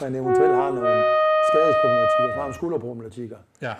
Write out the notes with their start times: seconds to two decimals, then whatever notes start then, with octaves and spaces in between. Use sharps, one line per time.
0.24 F#4
0.82 D#5